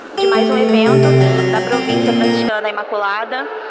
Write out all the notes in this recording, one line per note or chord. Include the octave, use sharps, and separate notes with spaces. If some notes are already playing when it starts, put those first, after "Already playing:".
G4
A3
A3
A3
C3
C4
F#3
F#3
F#3
C4
A#2
A#2
A#3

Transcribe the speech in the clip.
de mais um evento da província franciscana da Imaculada.